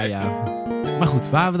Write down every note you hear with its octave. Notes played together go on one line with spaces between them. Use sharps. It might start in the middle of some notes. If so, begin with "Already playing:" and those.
G#3 A#3 G#4
F4
A#3 A#4
D3 F#4 A4 E5 G#5
G3